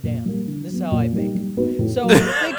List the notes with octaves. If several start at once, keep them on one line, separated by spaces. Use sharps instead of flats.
A#2
G3 A#3
D3
F#3 B3
A#2
G3 A#3 D#4 G4
G3
B3 D#4 F#4 B4
A2
F#3 A#3